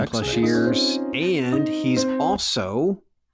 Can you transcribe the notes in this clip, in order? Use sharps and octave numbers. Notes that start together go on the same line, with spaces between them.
G#4
F4
D#4
C#4
C4
D#4
C4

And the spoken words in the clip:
X-Mix. plus years. And he's also